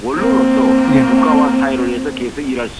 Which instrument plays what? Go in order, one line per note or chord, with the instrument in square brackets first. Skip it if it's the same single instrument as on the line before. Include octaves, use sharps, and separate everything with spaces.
[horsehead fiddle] A#3 C4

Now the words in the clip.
원로로서 예. 국가와 사회를 위해서 계속 일할 수